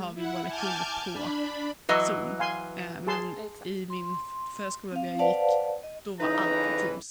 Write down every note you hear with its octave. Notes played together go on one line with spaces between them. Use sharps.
E4 F#5
G#5 A5 D6 F6 G6 G#6
D4 B5
E3 F#3 B4 D#5 A#5 C#6
F5 G#5 C6
G#4 A5 C6
C6
C4 F5
B4 C5 D5 F5 F#5 A5
D#5
F2 C#3 E3 D#4 B4 A#5